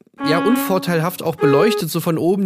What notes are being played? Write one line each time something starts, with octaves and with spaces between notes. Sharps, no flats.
C#4
G#4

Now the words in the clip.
ja, unvorteilhaft auch beleuchtet, so von oben.